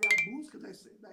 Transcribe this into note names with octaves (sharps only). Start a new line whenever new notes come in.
D7
C7
D7